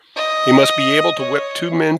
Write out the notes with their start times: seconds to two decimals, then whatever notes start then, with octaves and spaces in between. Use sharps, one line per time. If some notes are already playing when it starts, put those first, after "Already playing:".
0.16 D#5
1.19 C#5